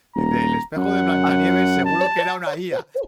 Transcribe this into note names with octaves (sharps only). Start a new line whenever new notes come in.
D#1 A#5
F#2 F#5
A5